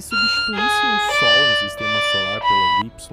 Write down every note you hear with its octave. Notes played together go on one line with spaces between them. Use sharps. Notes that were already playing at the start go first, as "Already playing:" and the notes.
F6
G#4
D5
D5
B5